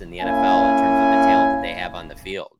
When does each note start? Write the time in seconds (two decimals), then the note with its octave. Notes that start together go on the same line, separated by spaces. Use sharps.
0.22 A#3 C#4 E4 G#5